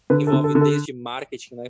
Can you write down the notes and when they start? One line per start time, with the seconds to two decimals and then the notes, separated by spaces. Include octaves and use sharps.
0.10 D3 B4
0.27 A4
0.33 D3
0.44 A4
0.55 D3
0.61 A4